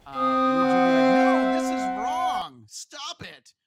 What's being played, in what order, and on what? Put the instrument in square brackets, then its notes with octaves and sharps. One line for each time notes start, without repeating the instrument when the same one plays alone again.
[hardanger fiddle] C4 [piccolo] D#6
[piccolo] F#5
E5
F#5
E5
F#5